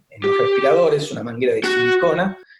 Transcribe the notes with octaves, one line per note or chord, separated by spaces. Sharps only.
G4
F#4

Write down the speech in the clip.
los respiradores, una manguera de silicona,